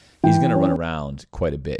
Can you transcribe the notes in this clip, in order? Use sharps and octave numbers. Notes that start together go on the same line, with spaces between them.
E3 G5
C#4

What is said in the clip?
he's going to run around quite a bit.